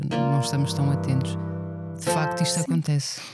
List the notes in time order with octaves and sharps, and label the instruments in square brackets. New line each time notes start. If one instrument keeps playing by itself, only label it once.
[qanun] A#3 F4 D5
[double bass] G2 E3
[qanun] F3 A4 C5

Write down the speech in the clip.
não estamos tão atentos. De facto, isto Sim. acontece.